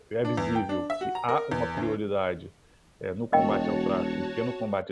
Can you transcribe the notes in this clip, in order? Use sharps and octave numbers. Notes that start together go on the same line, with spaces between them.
D4
E2
G5
D4
E5
F#4
A#5
A#4
E2
D2
E1 F#4 A#4 C#5 D#5 G5 A5